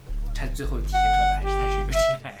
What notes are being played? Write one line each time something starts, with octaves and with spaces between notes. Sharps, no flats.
D1
G1
F#5
G4
E5